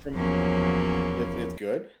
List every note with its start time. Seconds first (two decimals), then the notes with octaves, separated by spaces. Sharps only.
0.14 E2 F3 F#3 A#3 C#4